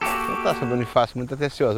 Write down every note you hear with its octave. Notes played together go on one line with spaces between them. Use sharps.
A#3 F#4 G4 A4